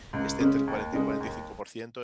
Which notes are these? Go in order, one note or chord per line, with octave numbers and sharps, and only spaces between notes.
C#2
C#3 G#3 C#4
D#2
C#3 G#3 D#4
D#2